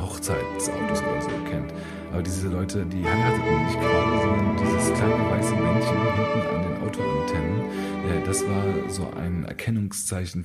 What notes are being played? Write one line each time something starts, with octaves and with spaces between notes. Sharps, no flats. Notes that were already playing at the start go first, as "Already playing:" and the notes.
Already playing: E2 E3 G3 D4
G4 B4
A4 D5
E2 B2 A3 E4 A4
A4
A4 D5
G4 B4
A4 D5
A4 D5
E2 E3 G3 B3 D4
G4 B4
A4
G4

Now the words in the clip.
Hochzeitsautos mhm. oder so kennt. Aber diese Leute, die heirateten nicht gerade, sondern dieses kleine weiße Bändchen hinten an den Autoantennen, ja, das war so ein Erkennungszeichen